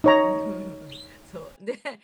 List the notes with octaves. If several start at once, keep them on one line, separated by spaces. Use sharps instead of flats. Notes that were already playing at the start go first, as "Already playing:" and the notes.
D#4 C#5 A#5